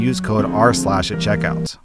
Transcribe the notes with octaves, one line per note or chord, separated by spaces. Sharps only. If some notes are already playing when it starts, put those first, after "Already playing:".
Already playing: F#3
D3 F3 A3 C4 G#4
E3 G3 A#3 A#4